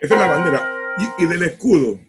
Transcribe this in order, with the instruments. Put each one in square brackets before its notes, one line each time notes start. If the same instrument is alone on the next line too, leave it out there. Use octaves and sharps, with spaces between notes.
[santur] C4 A#4 F#5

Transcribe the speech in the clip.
Esa es la bandera. Y, del escudo.